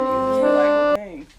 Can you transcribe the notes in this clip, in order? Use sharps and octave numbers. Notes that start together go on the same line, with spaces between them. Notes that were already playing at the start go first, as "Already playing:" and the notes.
Already playing: C4
D4